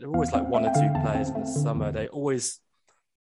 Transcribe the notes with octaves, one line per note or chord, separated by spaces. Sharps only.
E2 F5
C4 F5
A3 E5
G5
D3 F5
E2 A5
C4
A3
D3
E2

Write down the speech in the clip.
They're always like one or two players in the summer. They always